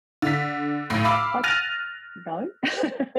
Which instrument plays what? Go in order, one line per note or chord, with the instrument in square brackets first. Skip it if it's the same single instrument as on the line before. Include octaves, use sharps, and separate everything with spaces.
[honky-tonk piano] D3 B6
B1 A2
F5 B5 D6 E6
F6 F#6 A6 A#6 D#7 F7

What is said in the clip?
I no.